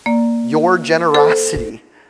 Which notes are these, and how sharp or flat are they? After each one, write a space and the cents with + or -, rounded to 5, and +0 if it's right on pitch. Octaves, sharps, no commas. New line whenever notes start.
A#3 +0 D5 +0
A4 +0 C5 +0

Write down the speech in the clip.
your generosity